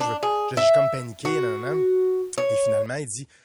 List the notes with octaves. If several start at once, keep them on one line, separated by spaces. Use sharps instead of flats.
D4
G#4
E5
F#4
C#5